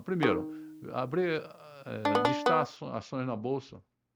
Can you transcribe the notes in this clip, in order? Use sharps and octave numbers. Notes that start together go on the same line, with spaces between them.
D#3
D4
B3
D4
B3